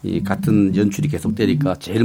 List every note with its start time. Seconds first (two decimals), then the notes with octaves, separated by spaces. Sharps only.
0.12 A3
0.17 G2 G3
0.34 G3
0.44 D3 F#3
0.71 G2 G3
0.98 D3
1.24 G2 A3
1.42 B3
1.51 D3
1.59 C#4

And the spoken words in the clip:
이 같은 연출이 계속되니까 제일